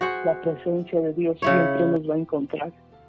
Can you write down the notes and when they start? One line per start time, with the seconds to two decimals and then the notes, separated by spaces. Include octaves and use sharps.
0.01 F#4 G#4 C5 F#5
1.42 C#3 E4 C#5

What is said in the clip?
la presencia de Dios siempre nos va a encontrar.